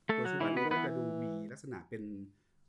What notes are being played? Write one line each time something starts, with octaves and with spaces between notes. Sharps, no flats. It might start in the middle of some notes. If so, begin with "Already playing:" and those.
A3 A4
F#3 F#4
G#2 E3 E4
B2
B3 B4
D#3
E3 B3 B4